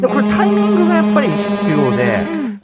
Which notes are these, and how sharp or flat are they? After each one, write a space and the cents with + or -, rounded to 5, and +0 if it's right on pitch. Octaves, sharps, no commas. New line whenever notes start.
G#3 +10
G#3 -45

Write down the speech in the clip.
でこれタイミングがやっぱり必要で、うん。